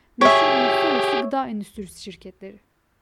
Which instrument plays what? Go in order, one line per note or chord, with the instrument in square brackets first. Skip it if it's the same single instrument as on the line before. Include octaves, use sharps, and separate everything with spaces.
[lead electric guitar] G4 G#4 [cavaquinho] C#5 E5